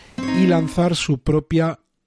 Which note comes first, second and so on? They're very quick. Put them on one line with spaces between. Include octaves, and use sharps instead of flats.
C4 C#5 D#4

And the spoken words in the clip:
y lanzar su propia